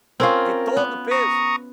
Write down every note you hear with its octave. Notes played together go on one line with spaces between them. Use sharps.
C4 C#4 F4 A#4
B3
A#5 C#6 D#6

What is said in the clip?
de todo o peso